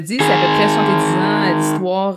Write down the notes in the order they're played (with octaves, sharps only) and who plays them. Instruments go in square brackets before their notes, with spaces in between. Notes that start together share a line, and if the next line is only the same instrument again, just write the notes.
[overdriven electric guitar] D#3 G#4